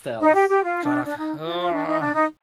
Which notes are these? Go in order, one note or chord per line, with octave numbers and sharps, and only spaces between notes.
D#4
G4
G4
F4
D4
D4
D#4
F4
F4
D4
D#4
D4
D#4